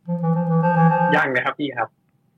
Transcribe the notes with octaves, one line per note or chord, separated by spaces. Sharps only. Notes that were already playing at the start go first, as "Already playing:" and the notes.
F3
E3
F3
E3
F3
E3
F3